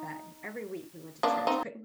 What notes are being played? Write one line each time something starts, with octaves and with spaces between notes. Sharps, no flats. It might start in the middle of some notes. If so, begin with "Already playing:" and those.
Already playing: D#4
A#3 D4
C4 D#4